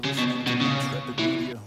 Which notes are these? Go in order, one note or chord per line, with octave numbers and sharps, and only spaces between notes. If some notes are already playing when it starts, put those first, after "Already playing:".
C#3
B2
B2
C#3
E3